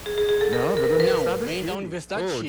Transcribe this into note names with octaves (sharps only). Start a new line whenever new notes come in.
G#4
G#4
G#4
A4
A#4
A#4
B4
A#4
B4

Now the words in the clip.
Não, veio da Não, Universidade do vem Chile. da Universidade Oh, do Chile.